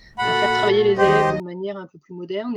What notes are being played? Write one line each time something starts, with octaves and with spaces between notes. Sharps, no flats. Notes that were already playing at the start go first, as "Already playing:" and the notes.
A#2 F#4 A4 F#5 B5
D#2 F#3 G4 C5 D#5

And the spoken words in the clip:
à faire travailler les élèves d'une manière un peu plus moderne.